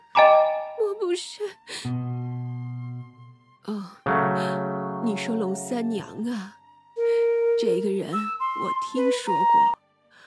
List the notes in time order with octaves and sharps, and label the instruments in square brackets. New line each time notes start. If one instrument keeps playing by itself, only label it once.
[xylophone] D#5 G5 G#5 A#5 B5 D6
[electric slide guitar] B2
[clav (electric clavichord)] C#3 F#3 A3
[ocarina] A#4
E6
C6
B4
A#5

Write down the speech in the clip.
莫不是？哦，你说龙三娘啊？这个人我听说过，